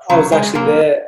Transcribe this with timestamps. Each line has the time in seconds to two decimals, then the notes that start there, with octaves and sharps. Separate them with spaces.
0.10 C#3 F#3
0.32 G#3
0.55 F#3 A#3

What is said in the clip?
I was actually there.